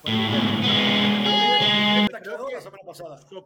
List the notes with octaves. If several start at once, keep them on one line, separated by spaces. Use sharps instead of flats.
A2
G#2 B2
G#3 B3
G#4
G#3